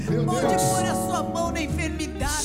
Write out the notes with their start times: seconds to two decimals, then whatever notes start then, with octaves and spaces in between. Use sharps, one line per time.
0.08 A2
0.41 F#3 A3 C#4 F#4
0.74 A2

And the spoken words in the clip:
Meu Pode Deus. pôr a sua mão na enfermidade.